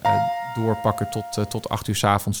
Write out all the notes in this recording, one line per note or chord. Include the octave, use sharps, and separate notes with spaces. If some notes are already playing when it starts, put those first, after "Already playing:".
F5 A#5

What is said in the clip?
doorpakken tot, tot acht uur s avonds.